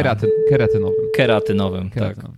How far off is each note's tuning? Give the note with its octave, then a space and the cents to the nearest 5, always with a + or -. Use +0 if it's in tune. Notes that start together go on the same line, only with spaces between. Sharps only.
A4 -10
A4 -5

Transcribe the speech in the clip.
Keratyn, keratynowym. Keratynowym, Keratynowym.